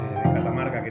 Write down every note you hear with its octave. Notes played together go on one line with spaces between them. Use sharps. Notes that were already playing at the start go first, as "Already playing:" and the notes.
Already playing: G1 C3
G5
F1 F2 D#3 F5